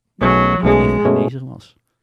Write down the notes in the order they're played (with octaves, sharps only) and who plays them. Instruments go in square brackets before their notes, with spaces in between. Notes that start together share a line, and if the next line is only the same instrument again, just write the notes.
[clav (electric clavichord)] B1 B2 A3 C#4 G#4 [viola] F#3
[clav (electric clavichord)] B1 B2 A3 C#4 G#4 [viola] G#3
[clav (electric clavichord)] B2 A3 C#4 G#4